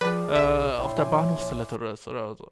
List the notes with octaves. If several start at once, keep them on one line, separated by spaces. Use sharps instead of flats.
F3 G#4 B4 D5 G5
B1 E5
A#1 E4 C#5 G5 C6
C#5 G#5 D6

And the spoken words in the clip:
äh, auf der Bahnhofstoilette oder ist oder so.